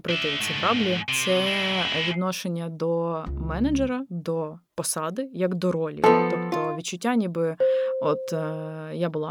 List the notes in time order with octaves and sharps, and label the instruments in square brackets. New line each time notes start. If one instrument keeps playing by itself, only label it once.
[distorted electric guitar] D4 E5
G#2 A3
C3
G#3 E4
[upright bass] C#2 G#3
[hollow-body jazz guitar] F3 B3 [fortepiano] A4
[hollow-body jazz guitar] F4
[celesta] C5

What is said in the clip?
пройти ці граблі. Це відношення до менеджера, до посади, як до ролі. Тобто відчуття, ніби от е, я була